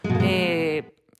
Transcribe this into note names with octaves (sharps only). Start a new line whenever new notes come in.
G#3
B2
A#3
G#3
B3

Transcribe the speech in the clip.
eh,